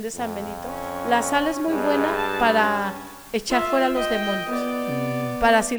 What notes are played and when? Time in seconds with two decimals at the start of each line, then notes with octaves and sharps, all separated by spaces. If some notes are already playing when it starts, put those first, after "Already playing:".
0.15 F2
0.67 C#4
1.69 G2 G#3
2.16 A5
2.60 C#4
3.49 F4 E5
3.96 D#5 G5
4.49 B3 D5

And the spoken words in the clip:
de San Benito. La sal es muy buena para echar fuera los demonios. Mm. Para si